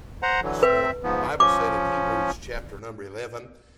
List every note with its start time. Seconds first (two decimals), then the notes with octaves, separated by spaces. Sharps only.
0.23 C5 F#5 A#5
0.43 D3 E3 F#3
0.63 C4 B4 E5
1.04 G#2 F3 B3
1.40 F3 C#4 D6